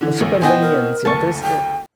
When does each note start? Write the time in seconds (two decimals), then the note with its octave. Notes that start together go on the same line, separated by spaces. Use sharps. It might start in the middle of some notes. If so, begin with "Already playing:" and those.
0.01 D3 E3
0.20 A1 D2
0.42 B2 B3 E4 C5 D#5 G5 G#5
0.61 A#4
1.05 F#1 D2 A4 A5 C#6
1.43 G5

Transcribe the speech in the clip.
Ta superweniencja to jest e,